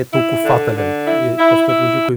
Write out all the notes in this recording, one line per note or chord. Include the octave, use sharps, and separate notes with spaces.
E4
D3
D3
E4
E4
E4